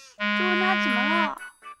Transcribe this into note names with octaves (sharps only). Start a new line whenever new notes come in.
G#3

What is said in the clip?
就问他怎么了。